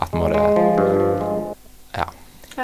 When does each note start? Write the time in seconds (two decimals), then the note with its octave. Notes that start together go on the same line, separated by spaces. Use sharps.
0.13 G#3
0.34 G#3
0.56 F3
0.78 G2
1.00 F3
1.21 G#3